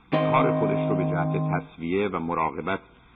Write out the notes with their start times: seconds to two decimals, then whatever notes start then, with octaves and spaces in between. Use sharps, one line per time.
0.13 D#3 C4 D#5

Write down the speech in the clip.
کار خودش رو به جهت تصویه و مراقبت